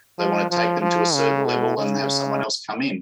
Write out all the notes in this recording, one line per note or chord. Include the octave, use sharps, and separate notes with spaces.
F3
F3
F3
C#3
B2
C#3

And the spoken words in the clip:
they want to take them to a certain level and have someone else come in